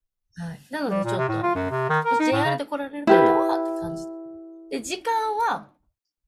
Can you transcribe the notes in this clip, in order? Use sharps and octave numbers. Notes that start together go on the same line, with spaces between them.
G3
A#2
C3
A2
F4
F#2
C3
D#3
A#4
D#4
A2
C#3
E4 G4 B4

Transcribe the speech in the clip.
はい。なのでちょっとあの、JR で来られる方はって感じ。で、時間は、